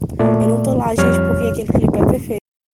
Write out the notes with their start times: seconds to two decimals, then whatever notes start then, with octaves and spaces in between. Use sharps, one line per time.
0.19 A#2 A3 D5
0.98 F2 G3 C#5 F6